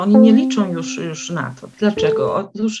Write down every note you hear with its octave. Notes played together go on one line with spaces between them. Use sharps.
C4
A4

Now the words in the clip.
oni nie liczą już, już na to. Dlaczego? Otóż